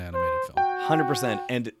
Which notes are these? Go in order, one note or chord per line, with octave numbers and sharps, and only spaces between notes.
C5
F#4 G5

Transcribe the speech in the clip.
animated film. Hundred percent. And